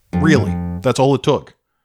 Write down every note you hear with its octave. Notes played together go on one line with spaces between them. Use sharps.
F2
F#3
G#2
F2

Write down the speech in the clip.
Really, that's all it took.